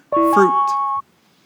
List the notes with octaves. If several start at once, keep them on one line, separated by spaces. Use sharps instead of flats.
E4 D5 C#6
G#5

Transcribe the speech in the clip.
fruit.